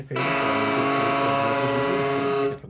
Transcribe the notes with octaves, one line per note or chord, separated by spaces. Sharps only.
C#3 E4